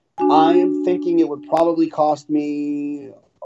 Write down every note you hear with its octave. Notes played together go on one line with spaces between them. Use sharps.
D4 F#4 G#5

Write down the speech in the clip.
I am thinking it would probably cost me,